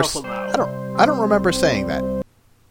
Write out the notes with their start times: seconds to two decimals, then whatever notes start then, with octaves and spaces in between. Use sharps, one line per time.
0.24 G3 C5
0.59 C3
0.95 C4
1.31 C2
1.66 G3
2.03 C3